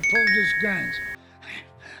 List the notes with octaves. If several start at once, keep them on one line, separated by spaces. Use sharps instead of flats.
C#7
G#6
A#6